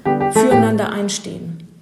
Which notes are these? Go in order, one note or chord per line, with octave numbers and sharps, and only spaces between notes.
D3 G3 B3 G4
G4
A3 A4
A2 A3 G4